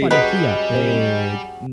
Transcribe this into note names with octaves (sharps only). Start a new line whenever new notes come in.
F#3 G3 C#4 G#4 B4 D#5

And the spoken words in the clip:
parecía... eh,